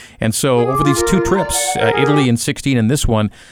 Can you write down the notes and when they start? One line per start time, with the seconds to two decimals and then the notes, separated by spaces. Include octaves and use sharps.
0.56 G#4
0.68 D6
0.83 F4
0.96 A#4
1.13 F4
1.25 A#5
1.38 D5
1.53 F#5
1.66 F#5
1.79 A#4
1.92 G#4
2.05 G4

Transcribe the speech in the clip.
and so over these two trips, uh, Italy in 16 and this one,